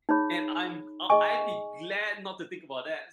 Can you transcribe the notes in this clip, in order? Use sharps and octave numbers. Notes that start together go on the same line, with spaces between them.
D#4 G#4 C#5 B5
G#4 D#5 G#5 C#6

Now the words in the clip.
and I'm I'd be glad not to think about that.